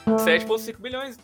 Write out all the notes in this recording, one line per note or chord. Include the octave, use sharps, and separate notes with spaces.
A3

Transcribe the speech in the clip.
7,5 bilhões.